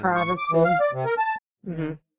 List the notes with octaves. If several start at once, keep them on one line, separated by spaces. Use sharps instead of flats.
C#6
D6
E3
F5
D5
C3
A#4
A5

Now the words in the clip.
travesty. Mhm.